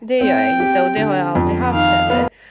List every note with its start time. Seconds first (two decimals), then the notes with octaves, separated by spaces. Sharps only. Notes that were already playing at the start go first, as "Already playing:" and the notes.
0.21 C4 G5
0.60 G4
0.97 D3
1.35 F2
1.73 D#3 F5
2.10 B3